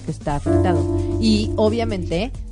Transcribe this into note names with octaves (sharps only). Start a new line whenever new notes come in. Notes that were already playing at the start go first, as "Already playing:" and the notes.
F#2 D4 E4 F4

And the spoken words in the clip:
que está afectado. Y obviamente